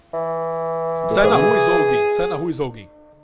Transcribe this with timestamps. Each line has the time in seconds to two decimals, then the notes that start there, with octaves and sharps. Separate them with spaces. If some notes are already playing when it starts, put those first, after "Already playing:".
0.14 E3
1.23 G#4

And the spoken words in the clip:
Sai na rua e alguém. Sai na rua e alguém.